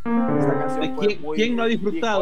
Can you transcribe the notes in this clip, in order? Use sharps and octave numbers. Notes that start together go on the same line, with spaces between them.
A#3
C4
D3
C#3
C4